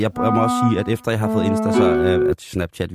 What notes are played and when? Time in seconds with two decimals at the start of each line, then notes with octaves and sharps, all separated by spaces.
0.15 B3
1.14 A3
1.74 B3 F#4 G4